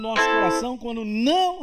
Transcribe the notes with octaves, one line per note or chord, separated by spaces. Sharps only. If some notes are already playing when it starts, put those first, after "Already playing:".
Already playing: E6
C4 E4 A4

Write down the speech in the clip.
nosso coração quando não